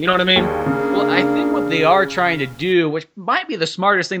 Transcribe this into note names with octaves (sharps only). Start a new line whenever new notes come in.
G1 D#2 A#3 G#4 D5 G5
C#3 D4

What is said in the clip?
You know what I mean? Well, I think what they are trying to do, which might be the smartest thing